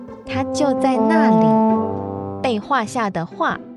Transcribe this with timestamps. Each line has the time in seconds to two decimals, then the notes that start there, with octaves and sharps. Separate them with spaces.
0.27 C4
0.95 A3
1.76 G2